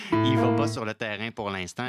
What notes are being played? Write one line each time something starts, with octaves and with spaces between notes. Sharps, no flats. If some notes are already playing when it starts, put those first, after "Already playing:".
A2
A#3